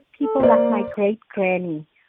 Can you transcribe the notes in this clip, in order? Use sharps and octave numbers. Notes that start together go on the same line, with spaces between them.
A4
A#3 C5 D5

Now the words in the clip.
people like my great granny,